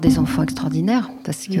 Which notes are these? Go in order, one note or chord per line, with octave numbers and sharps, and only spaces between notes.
C4